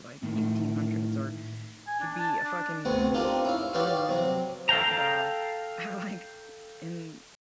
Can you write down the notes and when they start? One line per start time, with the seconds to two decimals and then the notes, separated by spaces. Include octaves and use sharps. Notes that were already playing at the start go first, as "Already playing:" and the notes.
0.23 A2 D#3
1.87 G#5
2.00 D4
2.18 A5
2.44 D4
2.85 D2 C3 B3 C4 C5 C#6
3.14 C4 D4 D#4 F4 G4 A#4
3.45 E4 C#5 F5
3.74 F#4 G4 B4 C#5 D5 F5
3.87 D5 F5
4.08 C3 F#3 C4
4.69 A4 F5 G5 A#5